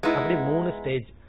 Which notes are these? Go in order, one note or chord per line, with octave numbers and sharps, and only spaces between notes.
G#3 B3 D#4 E4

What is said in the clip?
அப்படி மூணு ஸ்டேஜ்